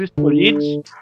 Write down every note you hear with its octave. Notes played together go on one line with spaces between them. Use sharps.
D3